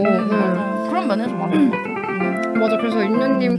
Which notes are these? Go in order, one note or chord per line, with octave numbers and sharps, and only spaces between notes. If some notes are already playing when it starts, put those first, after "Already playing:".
E5
D5
A3 E4 C5
C5
G3 D4 F4
B4
A4
G4
A4
G4
A3 C4 F4 G4
E5
F5
E5
D5
F4
A4
E3 A3 C4 E4 C5
C5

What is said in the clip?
음, 네. 맞아요. 그런 면에서 맞는 거죠. 음. 맞아. 그래서 윤유님 음.